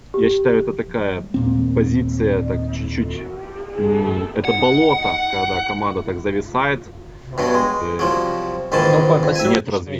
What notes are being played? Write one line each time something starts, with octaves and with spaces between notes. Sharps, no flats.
G4
D#2 A#2 C4
F#5
G2 B2 F#3
G#3
C2 F3 F#3
A#1 G#2 D#3 E3 A5
F2
E5 G#5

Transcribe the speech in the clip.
я считаю, это такая позиция, так чуть-чуть, это болото, когда команда так зависает. Э, но по, по сегодняшней